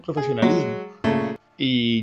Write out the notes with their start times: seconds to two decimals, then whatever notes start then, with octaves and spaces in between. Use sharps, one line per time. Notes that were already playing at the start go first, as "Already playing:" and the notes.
0.17 G#4
0.42 F#3 G#3
1.04 A#2 C#3 A3